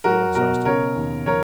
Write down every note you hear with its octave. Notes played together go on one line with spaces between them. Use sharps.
F#3 F#4 A#4
B2 F#4 A#4
C#3 A#4 C#5
D#2
F3 A#4 C#5